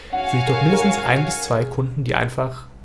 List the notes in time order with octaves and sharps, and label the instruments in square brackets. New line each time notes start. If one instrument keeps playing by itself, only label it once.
[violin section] F#4 C#5 F5 G#5 [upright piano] F#5
[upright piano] A#4
G#4
A#4
G#4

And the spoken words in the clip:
sehe ich dort mindestens ein bis zwei Kunden, die einfach